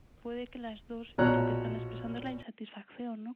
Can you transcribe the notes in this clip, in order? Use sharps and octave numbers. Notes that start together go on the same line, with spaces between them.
A#1 B2 F3 C#5 A#5 F#6